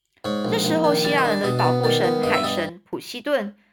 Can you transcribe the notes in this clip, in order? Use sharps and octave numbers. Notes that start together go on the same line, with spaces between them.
G#2 C#5
A#1
A#1
D#3
G3 D5
D#5
D4
D5
B2 D#5
D5
B3
D#3 D5
B3
G2 D#5
E5
G3 D#5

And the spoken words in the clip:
这时候，希腊人的保护神海神普西顿